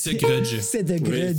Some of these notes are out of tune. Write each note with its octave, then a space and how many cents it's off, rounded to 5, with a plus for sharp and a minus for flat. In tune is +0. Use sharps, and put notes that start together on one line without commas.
A#4 -25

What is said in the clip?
The Grudge. C'est The Oui, Grudge.